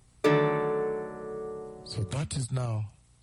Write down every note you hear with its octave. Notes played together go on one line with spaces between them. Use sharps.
D3 D#3 F#3 A3 A4 D5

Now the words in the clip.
So that is now